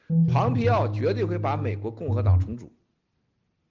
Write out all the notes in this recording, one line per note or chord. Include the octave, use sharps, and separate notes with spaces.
E3
B2
A2
G#2
G#2
F#2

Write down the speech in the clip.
庞皮奥绝对会把美国共和党重组